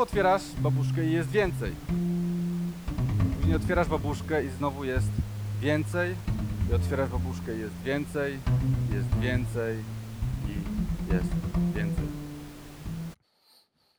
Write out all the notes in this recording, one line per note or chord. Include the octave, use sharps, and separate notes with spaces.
D3
C3
C3
D3
F3
D3
B2
G#2
F2
E2
F2
G#2
F2
E2
F2
G#2
F2
G#2
A2
G#2
G#2
F2
F2
F2
B2
C3
B2
B2
A2
A2
B2
C3
D3
E3
G#3
F3
E3
F3
F3
F3
E3
F3
F3
E3
D3
E3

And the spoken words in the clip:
otwierasz babuszkę i jest więcej. Później otwierasz babuszkę i znowu jest więcej. I otwierasz babuszkę i jest więcej, jest więcej i jest więcej.